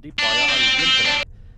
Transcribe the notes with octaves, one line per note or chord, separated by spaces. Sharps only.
D4
C4
C4
D4